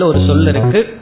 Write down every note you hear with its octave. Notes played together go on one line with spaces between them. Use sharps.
F#2
A2
B2